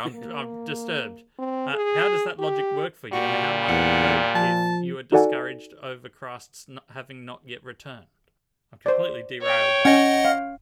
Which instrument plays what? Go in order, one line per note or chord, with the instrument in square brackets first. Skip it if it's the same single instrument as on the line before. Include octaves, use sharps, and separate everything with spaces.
[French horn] A#3
C4
G#4
G4
[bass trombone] A#2 [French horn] G3 [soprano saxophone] F#4
[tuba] E2 [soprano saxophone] F#5
[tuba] F3 [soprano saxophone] A5
[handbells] D#4 F#4 A4 D5 F#5 G#5
[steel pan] C5 D5
[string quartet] C#5 G5
[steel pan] C#4 [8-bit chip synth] D#5 F#5
[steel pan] F5